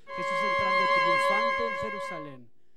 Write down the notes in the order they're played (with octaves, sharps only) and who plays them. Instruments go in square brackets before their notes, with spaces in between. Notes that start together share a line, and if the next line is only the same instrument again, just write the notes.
[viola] C#5 C6